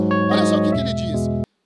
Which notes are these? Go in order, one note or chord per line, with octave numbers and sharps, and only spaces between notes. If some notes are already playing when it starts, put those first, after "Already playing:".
Already playing: G#2 F#3
C#5
G#2 F#3 D#5
E2 B2 G#3 E5
E2 B2 G#3